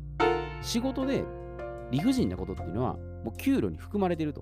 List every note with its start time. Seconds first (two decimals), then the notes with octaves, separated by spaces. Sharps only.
0.20 F4 A4 A#4 F#5